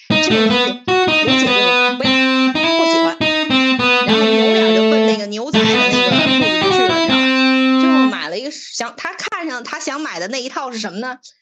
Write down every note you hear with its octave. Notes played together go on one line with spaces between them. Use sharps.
D#4
A3
B3
F#4
D#4
C4
B3
C4
D#4
E4
D#4
C4
B3
A3
A3
A3
B3
B3
C4
D#4
C4
D#4
G4
F#4
E4
C4